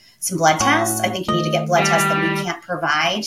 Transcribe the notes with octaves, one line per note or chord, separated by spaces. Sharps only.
A2 F#3 C#4 F#4
D#3 A3 D#5
F3 G3